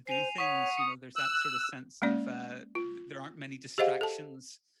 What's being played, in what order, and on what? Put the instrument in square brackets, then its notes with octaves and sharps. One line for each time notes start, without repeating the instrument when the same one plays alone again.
[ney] C5 [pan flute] G#5 [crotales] C7 F7
[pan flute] C#5 [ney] F#5 [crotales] C#6 D#6 B6
[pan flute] D#6 [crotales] C#7
[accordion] E6 [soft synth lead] F#6
[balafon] G#3 A#3 C#4 D5
F4
G4 G#4 C5 D#5 F5 F#5
A4 A5